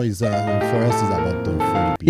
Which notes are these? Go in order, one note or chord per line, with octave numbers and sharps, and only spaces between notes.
D#5
A2 F5
A2 D#5
A3 G4
A2 G4
A3 A4
A2
A#3 A#4
F2
D#3
F2 A4
D#3 F5